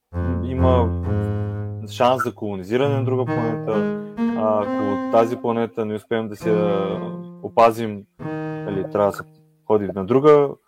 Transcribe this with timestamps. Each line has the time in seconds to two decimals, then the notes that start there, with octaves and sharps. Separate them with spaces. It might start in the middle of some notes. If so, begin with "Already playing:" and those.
0.13 F2
0.58 F2
1.04 G#2
2.83 A#2
3.28 D#3
3.72 G#3
4.17 A#3
4.62 C4
6.41 F3
8.21 D#3